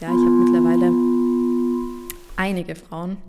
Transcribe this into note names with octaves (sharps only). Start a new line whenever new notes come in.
B3 F4 B5 C6